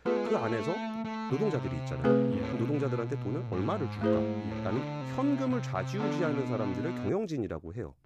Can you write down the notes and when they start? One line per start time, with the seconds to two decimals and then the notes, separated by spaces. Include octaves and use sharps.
0.06 A3 B3 F4 G#4 B4
0.17 G#3
0.26 A3
1.05 A3
1.29 D3
1.54 C3
2.04 A3 C4 G#4 B4
2.33 G#2
2.43 A2
2.53 B2
3.46 A2
3.52 G#2
4.01 A3 E4 G#4 C5
4.51 A2
4.76 D3
5.01 C3
5.50 C3
5.75 C3
6.00 D3 B3 D4 A4 D5
6.25 B2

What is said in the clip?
그 안에서 노동자들이 있잖아요. 예. 노동자들한테 돈을 얼마를 줄까라는 예. 현금을 좌지우지하는 사람들을 경영진이라고 해요.